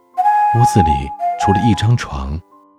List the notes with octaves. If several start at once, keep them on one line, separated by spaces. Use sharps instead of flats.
F#5
G#5
F5
G#5